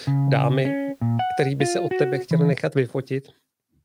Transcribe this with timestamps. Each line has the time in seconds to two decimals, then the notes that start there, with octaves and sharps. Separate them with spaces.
0.07 C#3
0.65 C#4
1.01 A#2
1.19 F#5
1.60 F4
1.91 F#4
2.31 E3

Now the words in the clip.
dámy, který by se od tebe chtěli nechat vyfotit,